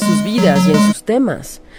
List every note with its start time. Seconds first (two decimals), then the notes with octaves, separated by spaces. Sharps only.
0.02 G#3
0.38 F#3
0.56 F#3
0.74 G#3